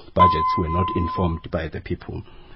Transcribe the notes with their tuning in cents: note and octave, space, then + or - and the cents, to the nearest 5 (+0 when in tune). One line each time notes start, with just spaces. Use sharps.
C6 -45